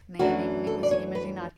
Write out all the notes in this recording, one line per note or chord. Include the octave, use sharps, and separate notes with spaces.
F#2 E3 A3 D4 F#4
A4
D5
C#5
B4